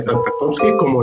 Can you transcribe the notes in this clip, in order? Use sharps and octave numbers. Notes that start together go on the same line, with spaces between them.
A#4 B4 G#5 B5
G4 A4 C5 F5 D6 D#7